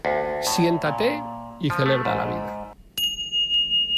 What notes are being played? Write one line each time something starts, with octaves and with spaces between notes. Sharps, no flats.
D2
A2
A#2
F3
A3
G#2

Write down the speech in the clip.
siéntate y celebra la vida.